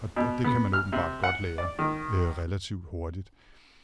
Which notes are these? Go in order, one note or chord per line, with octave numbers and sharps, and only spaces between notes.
B2
B3
F6
C3
F#5
D5
D#3